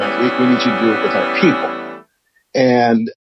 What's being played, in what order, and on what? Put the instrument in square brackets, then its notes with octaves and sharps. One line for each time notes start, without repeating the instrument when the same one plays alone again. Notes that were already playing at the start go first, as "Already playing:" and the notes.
[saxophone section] E3 G3 A3 B3 C#4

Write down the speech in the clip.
And we, we need you to do it with our people. And